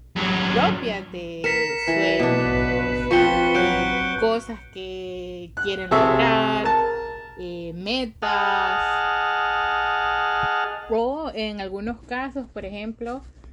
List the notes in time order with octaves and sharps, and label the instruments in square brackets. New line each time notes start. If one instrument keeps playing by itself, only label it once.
[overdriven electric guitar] G2 F#3
[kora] A#4 [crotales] B6 C#7 E7
[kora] E3 [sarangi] B4
[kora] B2 D4
[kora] F3 C4 [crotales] C#6 C#7 G7
[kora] F#3 [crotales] F#6 G6 D7
[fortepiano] F#6
C3 G#4 A4 E5 C#6
A#4 A5
[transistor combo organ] G#4 D#5 F#5 A5 F6